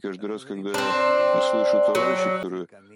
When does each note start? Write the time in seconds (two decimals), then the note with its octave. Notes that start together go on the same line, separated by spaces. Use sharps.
0.74 C4 D4
1.95 F#3